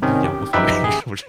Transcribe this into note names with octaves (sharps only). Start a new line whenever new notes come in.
C3 D#3 C4 C#4
G4
F#2 F3 D#4 G4 B4 E5
G#4